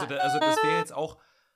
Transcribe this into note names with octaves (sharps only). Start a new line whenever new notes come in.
F#5
D#4
A4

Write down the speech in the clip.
Also, da, also das wäre jetzt auch,